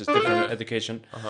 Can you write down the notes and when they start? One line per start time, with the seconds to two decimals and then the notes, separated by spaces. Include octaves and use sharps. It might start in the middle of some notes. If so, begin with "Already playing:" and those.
0.08 D4
0.14 G#4
0.20 A4
0.25 F4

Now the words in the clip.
It's different Yeah, yeah. education